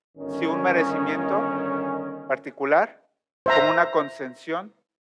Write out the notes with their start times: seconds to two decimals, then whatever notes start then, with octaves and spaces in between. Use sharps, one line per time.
0.18 G1 D#3 C#4
3.46 C5 E5 A#5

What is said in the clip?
si un merecimiento particular como una concesión